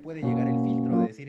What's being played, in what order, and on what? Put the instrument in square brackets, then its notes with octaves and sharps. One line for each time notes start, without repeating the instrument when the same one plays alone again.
[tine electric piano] B2 A#3 C#4 F#4
F#3 A#3 F4